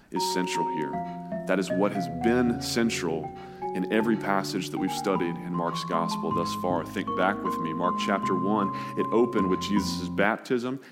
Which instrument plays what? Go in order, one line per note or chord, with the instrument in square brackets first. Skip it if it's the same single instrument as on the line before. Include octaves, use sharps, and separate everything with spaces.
[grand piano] F#3 [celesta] A#5
[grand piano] C4 [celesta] A#5
[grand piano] F3 [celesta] F5
[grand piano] F3 [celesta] E5
[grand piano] C3 [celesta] D#5
[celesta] F5
[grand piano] E2
[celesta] F#5
[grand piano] C#3
F#3
[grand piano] F#3 [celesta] G5
[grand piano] F#3 [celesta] G#5
[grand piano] D3 [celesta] A5
[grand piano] D3
[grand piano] A#3 [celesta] G5
[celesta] G#5
G5
[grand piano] F3 [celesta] B5
[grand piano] E3 [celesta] C6
[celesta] C#6
[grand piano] G#3 [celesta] C6
[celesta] A5
[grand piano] G#1 [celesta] C6
[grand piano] G#1
[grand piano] A#3 [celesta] C#6
[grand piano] A#3 [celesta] C6
[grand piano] G#3 [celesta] C6
[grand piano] C3 [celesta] C6
[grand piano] C#4 [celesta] C6
[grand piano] C#4 [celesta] C6
[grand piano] F2 [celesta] C6
[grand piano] F2 [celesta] B5